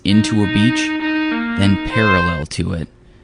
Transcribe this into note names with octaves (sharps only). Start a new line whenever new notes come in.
D#4
D#4
D#4
A#3
D#4
C5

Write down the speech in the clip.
into a beach, then parallel to it,